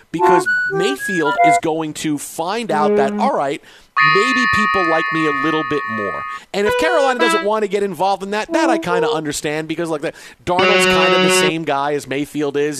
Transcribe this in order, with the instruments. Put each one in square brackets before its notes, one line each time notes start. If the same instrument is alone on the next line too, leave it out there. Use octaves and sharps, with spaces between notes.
[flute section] F4 F#4 A5
F#6
G4
G#6
D5 B5 F6
B4 F5
[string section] G#3
[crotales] C#6 D#6 A6 A#6 C7 D7
[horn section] B4
E4
[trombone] E4
A#4
[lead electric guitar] F#4 C#5